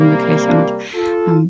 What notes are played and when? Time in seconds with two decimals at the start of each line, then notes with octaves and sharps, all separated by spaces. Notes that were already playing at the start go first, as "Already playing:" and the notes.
Already playing: C3 G3 A#3
0.48 D4 F4
0.94 F4 A4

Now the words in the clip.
möglich. Und ähm,